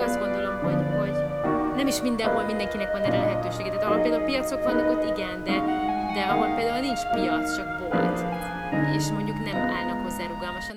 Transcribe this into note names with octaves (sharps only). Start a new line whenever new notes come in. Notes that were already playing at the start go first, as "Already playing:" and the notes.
Already playing: F#3 B3 F4 G#4 B4 D5
D3 F3 B3
D#3 A#3 D#4 F#4
A#3 F4 G#4 B4 D#5
A#2 F#3 D4 F4
F#3 A#3 D#4 G#4
A#3 D#4 G#4 B4
G#3 D#4 F#4 F5
F#5
G#5
G#5
F#5
D#3 A#3 D#4 G#4 F5
F#3 A#3 D#4
F3 A#3 D4 G#4 B4 F5
G#5
D3 G#3 D#4 A#5
G#3 B3 F4 A#5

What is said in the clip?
azt gondolom, hogy, hogy nem is mindenhol mindenkinek van erre lehetősége. Tehát ahol például piacok vannak, ott igen, de, de ahol például nincs piac, csak bolt, és mondjuk nem állnak hozzá rugalmasan,